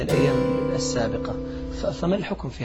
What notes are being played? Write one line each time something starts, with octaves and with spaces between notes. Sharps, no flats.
D3 C4 E4 A#4 B4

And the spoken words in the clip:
الأيام السابقة. فما الحكم في